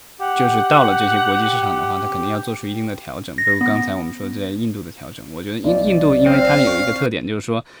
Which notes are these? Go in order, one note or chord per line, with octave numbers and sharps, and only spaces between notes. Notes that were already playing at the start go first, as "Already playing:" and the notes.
G4 F#5
A#6
B3
B1 D5
C4 F5
C#6